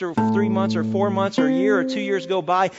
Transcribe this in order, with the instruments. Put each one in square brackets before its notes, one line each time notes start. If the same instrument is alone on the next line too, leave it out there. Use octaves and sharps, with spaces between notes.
[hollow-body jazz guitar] A2
C4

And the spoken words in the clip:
or three months or four months or a year or two years go by,